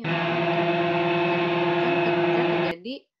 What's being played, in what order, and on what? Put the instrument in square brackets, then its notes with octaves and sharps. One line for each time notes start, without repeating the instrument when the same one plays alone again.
[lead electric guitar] E3 F3